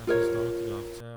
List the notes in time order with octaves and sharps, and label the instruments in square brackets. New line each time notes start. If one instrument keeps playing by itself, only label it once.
[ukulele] F4 A#4 C#5